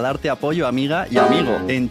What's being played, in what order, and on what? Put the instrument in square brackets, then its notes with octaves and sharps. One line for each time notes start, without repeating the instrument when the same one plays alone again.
[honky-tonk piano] G#3 F#4 G4 [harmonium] B3 D#5
[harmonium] F#2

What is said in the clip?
darte apoyo, amiga y amigo. En